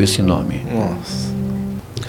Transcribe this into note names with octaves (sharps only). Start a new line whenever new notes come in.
C2 C3 F3
F3
F2 C3 G3